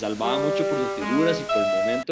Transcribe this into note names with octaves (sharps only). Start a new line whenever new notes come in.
G3
G#3
E5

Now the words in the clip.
salvaba mucho por sus figuras y por el momento